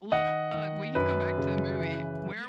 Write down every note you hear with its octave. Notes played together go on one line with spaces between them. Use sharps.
D#3 D#5 F#5
D#3
F#2 B4
C#3
E3